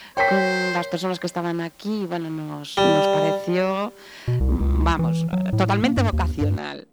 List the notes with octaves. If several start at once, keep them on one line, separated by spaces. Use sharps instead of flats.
A#4 C5 C#5 G5 C6 B6
G3
B2
C2
C#2
E3
F#3
A2
A#3
G2
D#2
G2